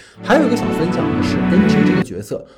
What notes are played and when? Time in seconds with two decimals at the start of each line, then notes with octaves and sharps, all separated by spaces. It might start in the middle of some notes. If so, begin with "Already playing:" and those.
0.14 A2 F#3 D4 A4
0.43 B2 A3 F#4 A4
0.72 D3 B3 E4 B4
1.01 F#2 F#3 D4
1.31 E2 E3 A3 F#4 B4
1.59 D3 F#3 D4 F#4 A4